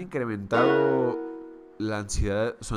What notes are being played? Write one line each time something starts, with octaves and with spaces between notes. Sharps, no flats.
B3 E4 F#4 A#4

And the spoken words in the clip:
incrementado la ansiedad, su